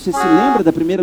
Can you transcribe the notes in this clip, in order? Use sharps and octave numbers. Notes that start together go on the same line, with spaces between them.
C#4 F#4 G#4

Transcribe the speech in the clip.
você se lembra da primeira